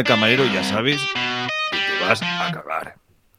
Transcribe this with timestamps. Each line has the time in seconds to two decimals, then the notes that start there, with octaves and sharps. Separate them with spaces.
0.06 D4
0.38 C2
0.93 G4
1.16 B2
1.49 D#5
1.73 G3
2.23 F3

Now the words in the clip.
el camarero, ya sabes que te vas a cagar.